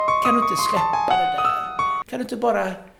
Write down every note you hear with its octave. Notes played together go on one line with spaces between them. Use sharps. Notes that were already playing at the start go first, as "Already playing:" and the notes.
Already playing: D#5 C6
C#6
D#6
C#6
C6
A5
G#5
F#5
D#6
E6
C#6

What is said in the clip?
Kan du inte släppa det där? Kan du inte bara